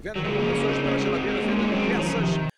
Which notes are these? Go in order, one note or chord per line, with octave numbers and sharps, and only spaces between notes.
D#3 F#3
C#3 F3 G#3
F#3 A#3
A#3 C#4
C4 D#4
A#3 C#4
G#3 C4
G#3 C4
G#3 C4
G#3 A#3 C#4
A#3 C#4
F#3 G#3 C4
F3
D#3
F3
C#3
D#3
C3